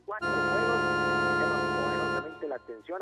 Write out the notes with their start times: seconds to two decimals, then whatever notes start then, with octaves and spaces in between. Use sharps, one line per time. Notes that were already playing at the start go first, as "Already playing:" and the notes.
0.22 D2 G#2 F4 F6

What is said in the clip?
Cuatro juegos que llaman poderosamente la atención.